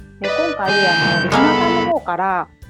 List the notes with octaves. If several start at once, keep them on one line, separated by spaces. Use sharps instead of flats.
B4 D5 D#5
D#2 G#3 G#5 G6
F#1 G2
G#3 A#3 B3 A4 F5 B5